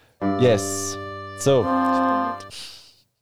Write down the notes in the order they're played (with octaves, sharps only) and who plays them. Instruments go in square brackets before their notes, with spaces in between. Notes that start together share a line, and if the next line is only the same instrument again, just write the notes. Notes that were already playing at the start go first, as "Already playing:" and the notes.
[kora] G2 [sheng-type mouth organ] D5
[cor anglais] F3 [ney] C4